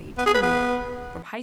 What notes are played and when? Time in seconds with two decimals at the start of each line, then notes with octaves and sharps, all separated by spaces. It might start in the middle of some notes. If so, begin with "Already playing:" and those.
0.18 B3
0.26 G#4
0.34 B4
0.43 B3